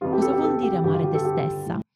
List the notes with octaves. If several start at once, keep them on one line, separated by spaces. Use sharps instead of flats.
F2 E3 G3 F4
G4
A4
G4
A4
G4
G2 D3 G3 G4
F4
G4
A4
G4
A2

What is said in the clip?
Cosa vuol dire amare te stessa?